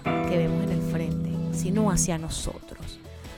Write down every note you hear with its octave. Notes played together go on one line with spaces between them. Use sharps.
E2 G2 G3 B3 E4 F5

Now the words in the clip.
que vemos en el frente, sino hacia nosotros.